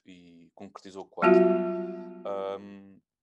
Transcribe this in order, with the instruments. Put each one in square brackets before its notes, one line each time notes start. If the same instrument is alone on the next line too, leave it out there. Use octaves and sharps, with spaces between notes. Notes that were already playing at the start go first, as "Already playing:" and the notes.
[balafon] F#3 G3 B3 F4 F#4 E5